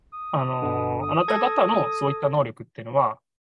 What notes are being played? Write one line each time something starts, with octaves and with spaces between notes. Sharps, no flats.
D#6
G1 D3
D#6
A4 G#6 A#6